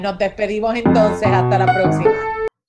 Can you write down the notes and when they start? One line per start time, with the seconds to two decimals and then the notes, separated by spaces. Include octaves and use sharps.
0.86 F2
1.25 B2
1.67 F#5
1.84 G#1
2.05 A4